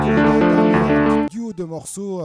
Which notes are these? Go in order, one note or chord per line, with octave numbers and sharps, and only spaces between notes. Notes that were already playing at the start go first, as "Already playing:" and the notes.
Already playing: D2
A3
D4
A3
F3 D4
A3
D2
A3 D4
A3